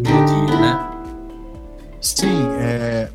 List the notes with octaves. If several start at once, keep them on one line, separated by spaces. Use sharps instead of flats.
D3 D#4 G4
B3 E4
C#4 G#4